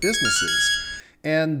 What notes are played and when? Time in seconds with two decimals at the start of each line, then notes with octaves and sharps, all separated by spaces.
0.02 C#7
0.14 G#6
0.25 F6
0.36 F#6
0.48 G#6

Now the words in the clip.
businesses. And